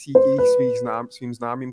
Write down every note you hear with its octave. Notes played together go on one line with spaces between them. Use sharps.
C5
B4